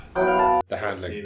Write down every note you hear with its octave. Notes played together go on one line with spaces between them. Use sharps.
F#3 B3 E4 G5
F5
A5